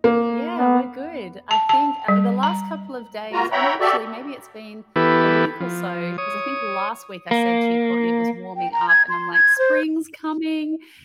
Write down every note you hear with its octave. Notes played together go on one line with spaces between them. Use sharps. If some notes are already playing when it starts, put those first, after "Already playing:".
A#3
B3
A5
A5
G3
A#5
A#3 F4 F#4 A#5
C#5 E5 F#5 G5 A#5 B5
F#4 G4 A4 D5 E5
E3 B3 E4 G4 A4 B4
F3
C#5 D#6
A#3
G5
A#5
G#6
C6
G#6
C5